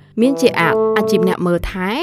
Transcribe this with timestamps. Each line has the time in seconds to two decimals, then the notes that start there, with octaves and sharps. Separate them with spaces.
0.22 E3
0.61 A3
1.00 A3